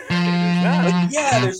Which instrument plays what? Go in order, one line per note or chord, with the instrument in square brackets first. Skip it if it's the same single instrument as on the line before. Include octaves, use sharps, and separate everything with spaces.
[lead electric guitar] F3
B2